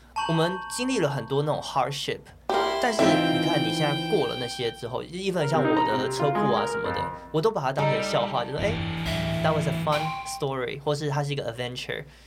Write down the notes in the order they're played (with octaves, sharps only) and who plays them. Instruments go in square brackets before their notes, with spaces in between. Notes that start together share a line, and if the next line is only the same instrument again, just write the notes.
[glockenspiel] A5 A#5 C#6 G6 F#7
[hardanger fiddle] E4 C6 [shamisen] G4 A#4
[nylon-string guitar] E3 D#4 F4 [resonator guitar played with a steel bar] C4 [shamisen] E5 [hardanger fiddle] G5
[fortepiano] A#4
C3
D#4
A#5
C3
F4
G#3
A#4
F6
F2
[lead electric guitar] G3 [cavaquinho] D#4 A4 D5
[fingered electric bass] G1 F2 [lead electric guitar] E3 G4
[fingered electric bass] D2 A2 F#3 [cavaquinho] G#4 [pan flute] E5
[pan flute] G5 [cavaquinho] C6 C#6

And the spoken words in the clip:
我们经历了很多那种 hardship。但是你看，你现在过了那些之后，一份像我的车库啊什么的，我都把它当成笑话，就说哎，that was a fun story，或是它是一个 adventure。